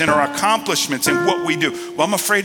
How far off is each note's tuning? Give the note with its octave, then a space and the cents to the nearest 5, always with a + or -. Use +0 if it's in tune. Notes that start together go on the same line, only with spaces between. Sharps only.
D4 -40
F4 +0